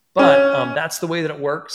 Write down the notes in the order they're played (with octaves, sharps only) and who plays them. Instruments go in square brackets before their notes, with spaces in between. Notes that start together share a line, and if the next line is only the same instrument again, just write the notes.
[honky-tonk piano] C#4